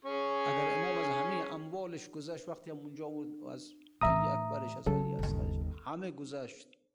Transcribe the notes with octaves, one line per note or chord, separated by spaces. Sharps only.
C#4 G#4 C#6
A2 E3 E5 A#5 D#6
C#3 F#3 A4
G1 D#2